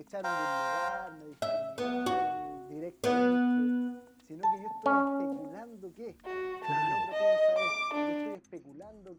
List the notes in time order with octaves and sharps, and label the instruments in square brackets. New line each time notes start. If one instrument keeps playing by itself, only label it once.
[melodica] C5 F5 G5 A#5
[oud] E5
B3
F#4
B3
[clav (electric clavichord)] A5
C#4
[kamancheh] F#4
A5
D#5
D6
D4